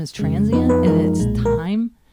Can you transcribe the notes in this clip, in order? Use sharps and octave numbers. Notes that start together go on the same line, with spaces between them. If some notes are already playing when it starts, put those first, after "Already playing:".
F2 C#3 G#3
F2 F3 B3 D#4 B4
B4
F#2 F3 G#3 D#4 A#4
B1 A#2 G#3
A#4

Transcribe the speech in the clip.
is transient and it's time.